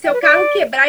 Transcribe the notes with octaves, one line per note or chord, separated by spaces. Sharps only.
G5
B4
D5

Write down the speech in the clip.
seu carro quebrar